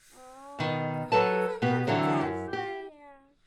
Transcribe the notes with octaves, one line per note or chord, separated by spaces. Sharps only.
B2 D#3
F#3 A4 B4 A5
B2 B3 G4
D3 E3 F#3 C4
F#2
G4